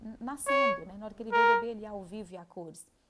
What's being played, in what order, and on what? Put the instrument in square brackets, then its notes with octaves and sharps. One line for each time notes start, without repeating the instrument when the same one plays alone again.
[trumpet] C#5
A#4